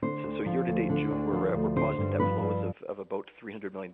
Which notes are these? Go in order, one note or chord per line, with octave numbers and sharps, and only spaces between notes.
D3 C5
D2
F3
D2
D3
D2
F3
D2
D3 C5
G2
F3 B4
G2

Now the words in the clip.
So year to date, June, we're we're positive net flows of of about 300 million